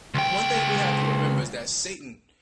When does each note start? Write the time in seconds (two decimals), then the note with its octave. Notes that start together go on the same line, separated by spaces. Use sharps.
0.14 C#2 G5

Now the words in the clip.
One thing we have to remember is that Satan